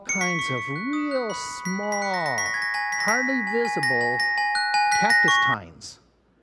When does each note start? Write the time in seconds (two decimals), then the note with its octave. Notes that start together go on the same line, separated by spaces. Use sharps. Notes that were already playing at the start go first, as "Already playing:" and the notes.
0.09 C#7
0.21 C#6 B6
0.39 C#6
0.58 C#6
0.76 F#6
0.93 D#6
1.11 F#6
1.30 B5
1.48 B5
1.65 F#6 B6
1.83 B5
1.92 B6
2.02 F#6 C#7
2.14 A#6
2.20 F#6
2.26 A#6
2.38 C#6 B6
2.46 A#6
2.54 G#5 G#6
2.62 A#6
2.74 G#5 A#6
2.92 G#5 B6
3.00 A#6
3.08 G#5 B6
3.28 G#5
3.47 G#5
3.65 G#5
3.83 G#5 A#6
4.01 G#5
4.19 G#5 A#6
4.38 G#5
4.55 F#6
4.74 G#5
4.92 F#6 B6
5.10 G#5 A#6
5.28 C#6